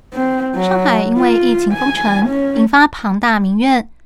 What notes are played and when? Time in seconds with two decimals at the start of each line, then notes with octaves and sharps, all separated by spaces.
0.14 C4
0.55 F#3
1.18 F4
1.73 G#5
2.26 C#4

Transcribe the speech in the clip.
上海因为疫情封城，引发庞大民怨，